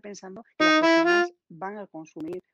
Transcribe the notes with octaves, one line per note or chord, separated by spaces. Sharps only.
D#4
E4
F4